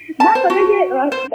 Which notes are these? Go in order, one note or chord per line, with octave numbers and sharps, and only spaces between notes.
A5
C5
F#4
C5